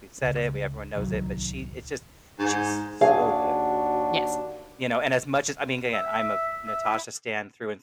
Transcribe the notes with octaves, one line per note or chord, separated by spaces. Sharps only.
C#2
D1 C2 D#3 F#3
G#2
D#2 D4 F#4 G#4 F5 G#5
E5
E5
E4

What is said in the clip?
We've said it. We everyone knows it. But she, it's just she's so good. Yes. You know, and as much as I mean, again, I'm a Natasha stan through and